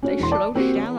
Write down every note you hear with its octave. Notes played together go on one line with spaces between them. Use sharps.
C#4 D4 F#4 C#5
E1 E2 E3 C6
D5 A5 D6
A#3 C4 F#4 G4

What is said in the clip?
They slowed it down